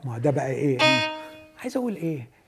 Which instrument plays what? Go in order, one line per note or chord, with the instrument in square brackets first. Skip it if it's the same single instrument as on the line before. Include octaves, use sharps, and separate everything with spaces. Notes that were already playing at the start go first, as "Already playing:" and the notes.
[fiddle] D#4